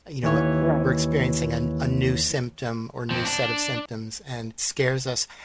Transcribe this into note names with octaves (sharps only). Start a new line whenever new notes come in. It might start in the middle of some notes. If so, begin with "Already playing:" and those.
D#2 E3 C#5
F3 C4
D4